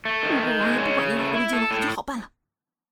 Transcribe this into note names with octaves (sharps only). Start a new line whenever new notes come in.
A3
D#3
D#3
G#3
C#4
C#3
A3
E4
A4
A2